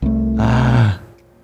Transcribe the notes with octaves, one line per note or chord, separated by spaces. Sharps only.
C2 A3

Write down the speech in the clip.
ah,